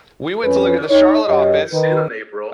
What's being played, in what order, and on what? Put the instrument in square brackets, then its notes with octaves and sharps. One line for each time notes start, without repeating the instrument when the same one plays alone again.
[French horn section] F2 C#4 B4
D#4 C#5
F#2 G4 C#5 D#5
D#3 B4